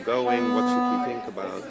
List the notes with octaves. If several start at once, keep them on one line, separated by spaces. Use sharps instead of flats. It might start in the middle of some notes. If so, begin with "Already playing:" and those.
B3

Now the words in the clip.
going, what should we think about,